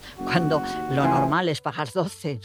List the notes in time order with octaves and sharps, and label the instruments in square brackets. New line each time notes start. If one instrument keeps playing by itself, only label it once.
[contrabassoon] F#1 [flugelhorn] F#4
[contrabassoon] D#2
[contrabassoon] A1 [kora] E3 F3 C4 [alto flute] G#5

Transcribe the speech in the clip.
cuando lo normal es pagar 12.